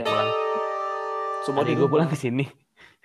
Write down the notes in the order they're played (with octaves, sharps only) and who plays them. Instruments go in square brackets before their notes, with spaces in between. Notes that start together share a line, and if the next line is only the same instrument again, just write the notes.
[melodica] G4 D5 [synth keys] A4 D#5 A#5